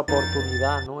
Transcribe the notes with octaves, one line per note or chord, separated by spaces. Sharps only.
F2 D#3 B3 D#4 A6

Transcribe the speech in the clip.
oportunidad, ¿no?